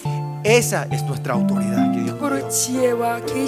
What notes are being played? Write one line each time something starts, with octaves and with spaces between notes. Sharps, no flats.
D3 A5
D3
D3 G5
G3
C4 F5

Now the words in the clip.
Esa es nuestra autoridad que Dios nos dio.